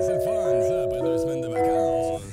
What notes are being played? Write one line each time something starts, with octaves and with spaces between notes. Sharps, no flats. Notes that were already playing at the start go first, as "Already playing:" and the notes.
Already playing: F#4 C#5 E5
D#5
E5
F#4 C#5 E5
E4 B4
E4 B4 F#5
E5
E5